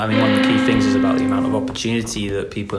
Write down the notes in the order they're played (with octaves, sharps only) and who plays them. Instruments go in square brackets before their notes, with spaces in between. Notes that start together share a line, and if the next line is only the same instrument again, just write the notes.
[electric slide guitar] C4 C5 C#5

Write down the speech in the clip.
I mean, one of the key things is about the amount of opportunity that people